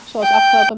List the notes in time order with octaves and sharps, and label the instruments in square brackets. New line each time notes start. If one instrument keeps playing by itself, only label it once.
[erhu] G5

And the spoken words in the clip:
zoals afgelopen